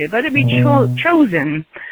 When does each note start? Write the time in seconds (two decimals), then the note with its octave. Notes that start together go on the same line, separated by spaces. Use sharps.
0.36 B2
0.44 A#2
0.52 B2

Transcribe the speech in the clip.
it better be cho- chosen